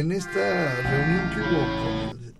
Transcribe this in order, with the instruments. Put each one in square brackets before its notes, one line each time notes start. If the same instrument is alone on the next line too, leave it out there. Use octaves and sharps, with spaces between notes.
[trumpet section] F4 G4
[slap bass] A1 C#3
[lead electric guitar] A3 C#5 [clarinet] E4